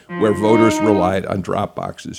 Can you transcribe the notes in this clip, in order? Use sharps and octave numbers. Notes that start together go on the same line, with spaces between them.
F3
D#4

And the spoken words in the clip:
where voters relied on drop boxes.